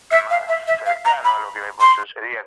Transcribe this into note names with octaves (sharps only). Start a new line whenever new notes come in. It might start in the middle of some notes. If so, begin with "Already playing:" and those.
E5
F5
E5
E5
F5
A#5
B5
C6